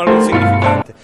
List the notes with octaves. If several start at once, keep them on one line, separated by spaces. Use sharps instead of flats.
D3 D#3 A3 G4 A#4 C5
G2 B2 E4 F4 F5 C#7
G#3 C4 D4